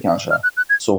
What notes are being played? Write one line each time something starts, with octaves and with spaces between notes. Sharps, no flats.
F6
F#6
F#6
G#6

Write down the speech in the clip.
kanske, så